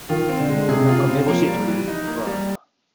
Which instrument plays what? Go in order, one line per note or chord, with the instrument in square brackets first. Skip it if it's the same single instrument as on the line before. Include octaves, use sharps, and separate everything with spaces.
[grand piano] D#3 [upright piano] F4
[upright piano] C4
[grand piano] D3
[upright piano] G#3
[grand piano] C3 [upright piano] G#4
[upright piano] F4
[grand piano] C#3
[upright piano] C4
[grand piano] F3 [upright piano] A#3
[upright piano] G3
E3
D#4
A#3
G3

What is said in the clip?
なんか、めぼしい鳥は、